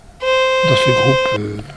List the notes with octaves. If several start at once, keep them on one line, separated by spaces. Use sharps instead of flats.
C5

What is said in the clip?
dans ce groupe euh,